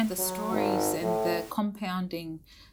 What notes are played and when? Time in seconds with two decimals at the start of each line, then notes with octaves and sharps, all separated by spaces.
0.18 F#3
0.52 G#1
1.01 A2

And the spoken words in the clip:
and the stories and the compounding